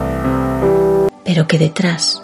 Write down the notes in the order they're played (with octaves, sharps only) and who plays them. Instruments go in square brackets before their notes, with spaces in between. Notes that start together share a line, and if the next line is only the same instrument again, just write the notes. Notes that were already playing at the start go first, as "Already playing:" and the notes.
Already playing: [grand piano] C2 E3 A3
C3
[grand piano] E3 [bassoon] G3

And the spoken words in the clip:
pero que detrás,